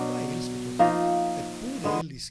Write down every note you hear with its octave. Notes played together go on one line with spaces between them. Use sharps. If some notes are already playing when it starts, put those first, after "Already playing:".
Already playing: B2 F#3 D4
F3 A#3 D#4
D3 G#3 B3